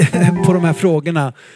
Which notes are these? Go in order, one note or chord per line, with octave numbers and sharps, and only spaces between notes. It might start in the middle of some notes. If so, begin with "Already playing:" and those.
F3
G3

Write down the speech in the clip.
på de här frågorna